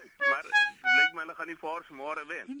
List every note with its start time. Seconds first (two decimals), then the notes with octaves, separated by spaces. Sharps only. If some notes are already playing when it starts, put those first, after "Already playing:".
0.21 C#5
0.54 G#5
0.85 F#5